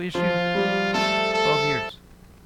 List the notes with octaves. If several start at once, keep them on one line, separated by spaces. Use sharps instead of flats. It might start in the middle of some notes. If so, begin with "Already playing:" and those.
F3 F4
G3
A3 A4
A4